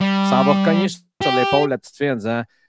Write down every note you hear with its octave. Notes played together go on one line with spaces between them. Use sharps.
G3
G4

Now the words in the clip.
s'en va recogner sur l'épaule la petite fille en disant